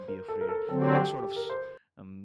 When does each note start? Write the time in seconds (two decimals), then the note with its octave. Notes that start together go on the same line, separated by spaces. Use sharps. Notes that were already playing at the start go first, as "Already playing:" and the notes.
Already playing: C5
0.08 A#4
0.28 A4
0.41 A#4
0.49 A4
0.69 D3 F#3 C4 A4
0.82 G4
0.95 G4
1.22 G4
1.36 A#4
1.50 C5